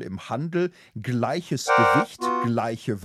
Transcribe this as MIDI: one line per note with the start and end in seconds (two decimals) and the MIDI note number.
1.68 2.01 70
1.68 2.01 72
1.68 2.01 74
1.68 2.01 78
1.68 2.01 79
2.21 2.44 59
2.21 2.44 65
2.21 2.44 66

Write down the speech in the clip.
im Handel gleiches Gewicht, gleiche